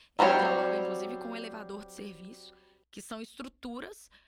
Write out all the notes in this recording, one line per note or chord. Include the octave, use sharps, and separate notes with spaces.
F#3 G3 C4 F#4 C#5